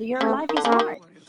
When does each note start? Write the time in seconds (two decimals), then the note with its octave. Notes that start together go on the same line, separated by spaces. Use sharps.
0.20 C#3 A3
0.49 D#3
0.57 D3
0.64 C#3 A#3
0.72 D3
0.79 D#3